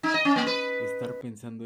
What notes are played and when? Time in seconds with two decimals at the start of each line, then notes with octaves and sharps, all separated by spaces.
0.03 D#4
0.14 D#5
0.25 C#4
0.36 A#3
0.47 B4